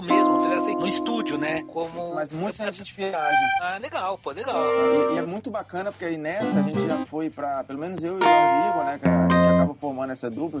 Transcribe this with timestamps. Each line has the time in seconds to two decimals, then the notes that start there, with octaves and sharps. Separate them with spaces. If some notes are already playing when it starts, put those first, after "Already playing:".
0.09 C4 D#4 F4 D#5 F5 C6
3.16 G5
4.51 C4 A#4 D5
6.40 A#3 B3 D4 F4 E5
6.52 C#3 G3
6.73 C3 G#3 A#3 G4 E5
6.89 C4 D#4 E4
8.21 F4 A4 A#4
9.05 F2
9.30 C5 D#5